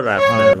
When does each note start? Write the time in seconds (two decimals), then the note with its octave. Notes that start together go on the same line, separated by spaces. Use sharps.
0.18 C#5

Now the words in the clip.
رفت در آره.